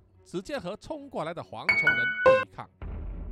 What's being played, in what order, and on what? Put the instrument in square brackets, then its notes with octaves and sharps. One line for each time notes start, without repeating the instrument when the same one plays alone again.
[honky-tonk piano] C#7
F#6
C5